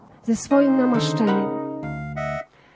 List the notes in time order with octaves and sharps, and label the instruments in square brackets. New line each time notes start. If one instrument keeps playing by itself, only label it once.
[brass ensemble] C#3 D#4 [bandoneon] C5 [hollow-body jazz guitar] D#5
[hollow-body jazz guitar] D3 D#3 A4
A#4 F#5 B5
[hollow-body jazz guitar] D2 [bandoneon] F5
[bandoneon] D#5 E5 F#5